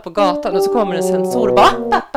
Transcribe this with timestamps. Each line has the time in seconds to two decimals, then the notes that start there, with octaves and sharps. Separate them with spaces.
0.17 D4
0.52 G4
0.89 F#3
1.31 B2
1.67 A#3